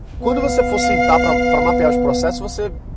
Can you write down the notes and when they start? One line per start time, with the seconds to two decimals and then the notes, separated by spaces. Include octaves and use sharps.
0.22 B3 F5